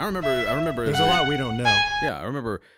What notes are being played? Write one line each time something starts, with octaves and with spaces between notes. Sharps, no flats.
E5
F#5
G#5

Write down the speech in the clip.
I remember. I remember. There's as a lot we don't know. Yeah, I remember